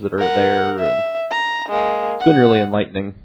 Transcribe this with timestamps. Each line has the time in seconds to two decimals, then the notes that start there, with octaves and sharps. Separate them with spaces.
0.18 A#4 F#5
0.80 E5
1.31 A#5
1.69 G#3 A#3
2.20 F#5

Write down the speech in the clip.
that are there. And it's been really enlightening.